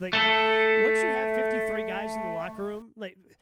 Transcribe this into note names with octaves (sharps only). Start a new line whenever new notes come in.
A3 A4